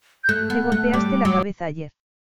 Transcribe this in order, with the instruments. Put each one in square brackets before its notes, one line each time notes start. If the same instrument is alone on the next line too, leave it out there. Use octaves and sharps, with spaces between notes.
[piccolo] G6
[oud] A3 [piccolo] F#6
[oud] B3
A3
[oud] G3 [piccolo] D6
[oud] F#3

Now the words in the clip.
¿Te golpeaste la cabeza ayer?